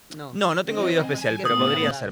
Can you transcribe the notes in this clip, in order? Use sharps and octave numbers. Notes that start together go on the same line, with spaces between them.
C4 D#5
G#5
A2 B3 D#6 A6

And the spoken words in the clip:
No. No, no tengo video especial, pero podría ser.